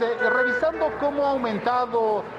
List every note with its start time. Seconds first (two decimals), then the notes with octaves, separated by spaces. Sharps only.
0.18 B4
0.73 A4